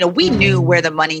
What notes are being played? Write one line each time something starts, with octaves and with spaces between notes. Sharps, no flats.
F#3
C#3
F#2
C3